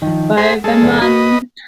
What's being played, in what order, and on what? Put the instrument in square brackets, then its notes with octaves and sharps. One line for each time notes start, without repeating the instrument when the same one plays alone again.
[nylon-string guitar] D#3 F3
[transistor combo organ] G#4 C5 [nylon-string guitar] F#5
[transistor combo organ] G#3 A4 [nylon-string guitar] C#5 A5
[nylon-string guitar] E2 C3
[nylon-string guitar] F#4 [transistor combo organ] B4 D#5